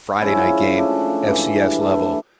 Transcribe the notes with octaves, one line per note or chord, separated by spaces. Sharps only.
F3 G#3 C#4 E4
C#3 F3 A3 D4
G2 E3 G#3
E3 A3 D4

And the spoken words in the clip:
Friday night game, FCS level.